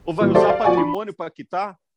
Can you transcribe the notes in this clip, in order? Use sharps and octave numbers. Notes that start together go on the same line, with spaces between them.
A#2 E3 G3
F#4 G4 A4 C5 D5 E5
D5 F5
F3 F#4 D5 G#5 C#6
D4 B5